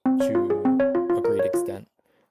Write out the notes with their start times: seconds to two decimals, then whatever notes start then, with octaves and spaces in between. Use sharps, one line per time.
0.06 C4
0.20 C#5
0.35 F4
0.50 G#4
0.65 C4
0.80 C#5
0.95 F4
1.10 F4
1.25 A#4
1.39 C#5
1.54 F4